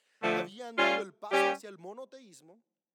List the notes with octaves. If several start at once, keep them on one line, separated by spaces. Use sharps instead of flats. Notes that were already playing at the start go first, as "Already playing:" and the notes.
D3 F3 A3
G3 C#4 F4
G3 C#4 G4